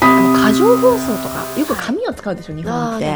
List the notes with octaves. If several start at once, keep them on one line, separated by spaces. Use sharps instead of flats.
C3 B5 D#6 B6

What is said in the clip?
の過剰包装とかよく紙を使うでしょ、日本って。